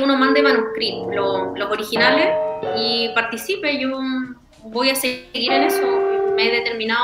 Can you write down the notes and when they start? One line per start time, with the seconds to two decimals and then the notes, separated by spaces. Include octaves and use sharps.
0.19 A4
0.81 B1 F#2 A#2
1.96 A4 D#5 G5 A#5
2.63 A4 C#5 F#5
5.48 F#4 G4 F5 G5